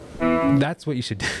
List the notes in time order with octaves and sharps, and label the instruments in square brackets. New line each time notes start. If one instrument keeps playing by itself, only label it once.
[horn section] E3 [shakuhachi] B3
[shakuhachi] C#4